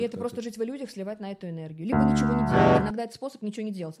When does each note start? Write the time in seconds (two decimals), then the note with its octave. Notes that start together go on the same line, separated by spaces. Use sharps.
1.92 D2
2.48 E2 G2 B2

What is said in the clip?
И это просто жить в иллюзиях, сливать на эту энергию. Либо ничего не делать. Иногда это способ ничего не делать.